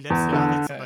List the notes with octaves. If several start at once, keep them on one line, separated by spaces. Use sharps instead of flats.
E2
D3